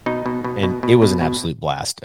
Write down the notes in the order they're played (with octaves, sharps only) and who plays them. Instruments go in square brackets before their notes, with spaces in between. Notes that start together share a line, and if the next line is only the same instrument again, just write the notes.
[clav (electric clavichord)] B2 D#4
B2
B2
B2
B2
B2
B2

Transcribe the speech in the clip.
And it was an absolute blast.